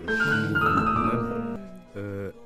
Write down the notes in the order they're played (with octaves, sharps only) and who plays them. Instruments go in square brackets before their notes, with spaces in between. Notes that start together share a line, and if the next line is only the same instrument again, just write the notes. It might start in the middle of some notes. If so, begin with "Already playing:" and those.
[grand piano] A3 G6
D3 F6
F#6
E3
F6
A2 D#6
E6
A3 E6
D#6
A#2 D6
D#6
A#3
A#3